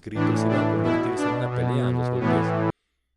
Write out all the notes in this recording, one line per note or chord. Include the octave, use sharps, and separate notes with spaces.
A2 E3 D4
D4
B2 E4
D4
B2
A2 E3 B3